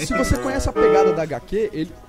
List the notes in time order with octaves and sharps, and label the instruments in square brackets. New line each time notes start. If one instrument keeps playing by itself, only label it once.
[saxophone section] C3 D4 E5
B2
[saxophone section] G3 D#4 [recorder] A4